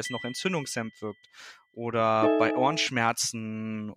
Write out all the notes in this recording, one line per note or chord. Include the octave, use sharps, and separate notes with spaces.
B6 G7
D#4 A4 E5 G#5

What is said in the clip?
es noch entzündungshemmend wirkt oder bei Ohrenschmerzen